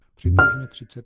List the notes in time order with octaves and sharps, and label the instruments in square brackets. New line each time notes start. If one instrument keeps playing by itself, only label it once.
[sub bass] F2
F#2
[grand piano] F6